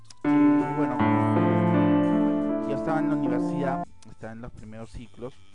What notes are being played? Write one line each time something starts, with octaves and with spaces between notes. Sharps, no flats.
D3
D3
A2
F3
D4
A3
E4
D3
F3
F4